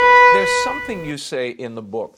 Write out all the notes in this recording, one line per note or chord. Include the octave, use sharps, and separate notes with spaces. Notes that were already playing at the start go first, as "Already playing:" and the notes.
Already playing: B4